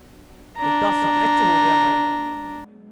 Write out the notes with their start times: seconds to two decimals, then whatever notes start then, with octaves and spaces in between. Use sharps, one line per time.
0.57 D4 A#5